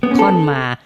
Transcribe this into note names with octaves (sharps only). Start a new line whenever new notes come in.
B3
C#4
A4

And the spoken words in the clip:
ค่อนมา